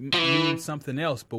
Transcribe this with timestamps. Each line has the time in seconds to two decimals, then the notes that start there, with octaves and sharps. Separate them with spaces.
0.14 F3
0.18 E3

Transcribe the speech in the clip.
m- mean something else, but